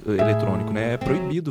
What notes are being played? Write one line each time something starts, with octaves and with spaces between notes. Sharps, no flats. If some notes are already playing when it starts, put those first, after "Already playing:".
A2 G#4 E5
F#3 C4